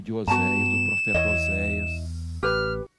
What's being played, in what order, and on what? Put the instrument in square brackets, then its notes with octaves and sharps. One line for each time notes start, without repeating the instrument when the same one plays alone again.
[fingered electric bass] G2 B3 [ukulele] F#4 A5 A#5 [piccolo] E7
[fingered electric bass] E2 [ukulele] E4 C#5 D#5
[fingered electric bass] A1 [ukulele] G4 B4 [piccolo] F6